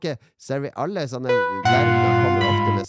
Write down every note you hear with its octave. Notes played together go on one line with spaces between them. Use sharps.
B4
G2 A#2 F4 F#5
G#2 B5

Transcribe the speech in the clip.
ikke serve Alle sånne verdener kommer ofte med